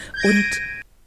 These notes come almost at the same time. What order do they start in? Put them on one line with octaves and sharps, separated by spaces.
G6 G#6 A#6 D7 D#7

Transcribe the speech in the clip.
Und